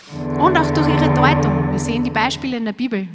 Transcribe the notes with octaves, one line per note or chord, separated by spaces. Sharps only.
E2 D3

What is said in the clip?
Und auch durch ihre Deutung. Wir sehen die Beispiele in der Bibel.